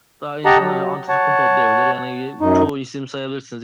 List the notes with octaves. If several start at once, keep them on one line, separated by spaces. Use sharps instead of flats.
G4 D#5 F#5 A5 A#5
F#3
C#5 F#5 A5
F#2 D#4